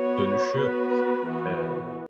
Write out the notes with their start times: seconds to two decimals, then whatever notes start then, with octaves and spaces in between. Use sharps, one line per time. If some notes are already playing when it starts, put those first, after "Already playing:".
Already playing: B3 F#4 C#5
0.57 B3 F#4 B4
1.26 E3 B3 F#4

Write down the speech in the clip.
dönüşü e,